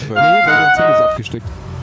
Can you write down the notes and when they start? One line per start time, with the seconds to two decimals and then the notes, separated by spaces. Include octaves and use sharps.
0.16 A#3 F4 F5
0.46 G#3 B3 D#4 F#5
0.76 G#3 D#4 F#4 D#5